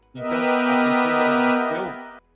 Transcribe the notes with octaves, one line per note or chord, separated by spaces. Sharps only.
B3 G4 A#4 B4 D#5 E5